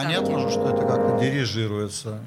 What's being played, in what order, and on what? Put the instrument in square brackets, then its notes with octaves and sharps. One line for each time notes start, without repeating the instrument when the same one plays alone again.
[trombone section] G#1 G2 G3 G#3 A#3 C4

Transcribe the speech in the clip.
понятно же, что это как-то дирижируется.